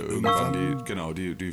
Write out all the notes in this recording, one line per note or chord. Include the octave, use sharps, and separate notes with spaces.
A#4 F5 C#6 E6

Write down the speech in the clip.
irgendwann, Irgendwann die, genau, die, die